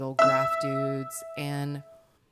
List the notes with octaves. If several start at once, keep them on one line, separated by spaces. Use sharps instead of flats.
E5 E6